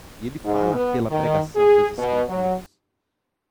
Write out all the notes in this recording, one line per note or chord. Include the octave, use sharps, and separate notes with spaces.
G#2
B3
D#3
G#4
B2
F#3